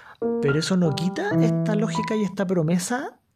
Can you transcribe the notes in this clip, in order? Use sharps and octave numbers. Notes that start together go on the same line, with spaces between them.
A#3
F6
G3
E3
B5